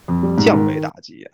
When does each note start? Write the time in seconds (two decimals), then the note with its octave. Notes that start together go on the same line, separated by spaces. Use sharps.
0.08 F2
0.23 G3
0.38 G#2
0.53 D#3